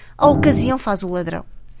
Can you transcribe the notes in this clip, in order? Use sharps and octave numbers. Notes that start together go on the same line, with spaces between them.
G#1 F#2 D3 G3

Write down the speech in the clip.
a ocasião faz o ladrão.